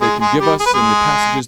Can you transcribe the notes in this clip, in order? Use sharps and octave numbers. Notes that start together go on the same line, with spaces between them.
G#3 G#4
G#3 G#4
G3 G4
G#4
B4
G#3 G#4